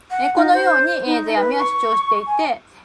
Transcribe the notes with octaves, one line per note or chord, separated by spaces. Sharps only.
F#5
D#4
C5
D#4
B4
C#6
G#5